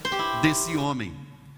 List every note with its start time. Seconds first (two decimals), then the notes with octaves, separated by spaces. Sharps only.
0.05 C5
0.12 G4
0.19 E4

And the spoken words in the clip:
desse homem.